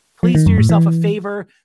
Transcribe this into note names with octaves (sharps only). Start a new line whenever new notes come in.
F3
D#3
F#2
A2
E3